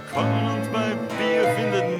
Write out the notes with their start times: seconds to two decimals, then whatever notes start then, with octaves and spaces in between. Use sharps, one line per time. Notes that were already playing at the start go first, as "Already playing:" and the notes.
0.13 A2 E3 C#4 F4
0.67 A#2
1.10 E3 C4 D#4 B4
1.43 B2 F5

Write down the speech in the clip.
Korn und bei Bier findet